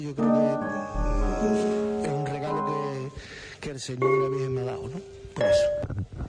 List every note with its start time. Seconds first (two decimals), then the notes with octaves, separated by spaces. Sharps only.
0.19 D#3 A#3 D4 D#4
0.61 G#2 C#5 G5 G#5
0.94 E1 D4
1.18 F#3 G#3 C#4
1.41 A3
2.47 G#3 C4 B4 C5
4.02 G4
5.41 D5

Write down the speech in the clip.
yo creo que mm, es un regalo que, que el Señor y la Virgen me ha dado, ¿no? Por eso